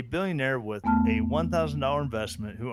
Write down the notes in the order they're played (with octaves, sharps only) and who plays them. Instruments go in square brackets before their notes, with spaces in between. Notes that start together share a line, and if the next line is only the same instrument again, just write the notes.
[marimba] E2 A3 B3 A5 F6